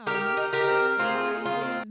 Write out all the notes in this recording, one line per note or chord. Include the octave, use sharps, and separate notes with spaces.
D#4 G4 A#4
D#4
G4 A#4
C4
C4 F4 G#4
D#4
F4
C4